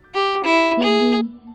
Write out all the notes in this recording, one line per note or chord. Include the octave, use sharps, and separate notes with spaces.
G4
E4
G#4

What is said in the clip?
Thiên nhiên